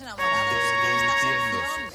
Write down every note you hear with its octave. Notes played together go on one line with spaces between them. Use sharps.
C#5 A#5